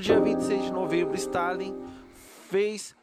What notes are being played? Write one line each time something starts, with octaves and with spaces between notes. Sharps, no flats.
F3 C4 D4 D#4 G4 G#4